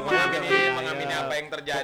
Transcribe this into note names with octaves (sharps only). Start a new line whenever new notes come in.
F#4
G4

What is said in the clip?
Pokoknya mengamini mengamini apa yang terjadi.